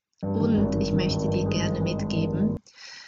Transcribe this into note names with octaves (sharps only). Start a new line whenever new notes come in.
G2
D#3
G#1
D#3
D#3
G#1
G2
G#3
G#3
G#3
G#3
G2
D#3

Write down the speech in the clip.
Und ich möchte dir gerne mitgeben,